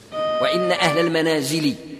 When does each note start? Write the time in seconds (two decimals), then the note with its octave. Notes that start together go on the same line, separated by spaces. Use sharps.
0.14 D#5
0.77 D5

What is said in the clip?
وإن أهل المنازل